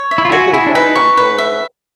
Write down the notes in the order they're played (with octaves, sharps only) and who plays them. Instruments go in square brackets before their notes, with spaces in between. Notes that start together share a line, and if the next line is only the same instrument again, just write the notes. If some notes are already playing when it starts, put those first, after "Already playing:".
Already playing: [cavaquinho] C#5
E5
[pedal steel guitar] E4
F4
[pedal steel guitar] F#4 [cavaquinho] G#5
[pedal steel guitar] E4 [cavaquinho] G#4
[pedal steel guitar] D4
[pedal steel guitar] D#4 [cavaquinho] B4
[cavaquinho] C#6
B4
E5